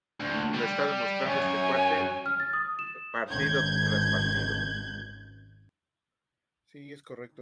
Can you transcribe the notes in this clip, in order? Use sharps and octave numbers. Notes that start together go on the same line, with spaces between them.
D2
G3
F#2 C#5 G#5
F6
A6
D#6
E7
G#1 C#2 G6 G#6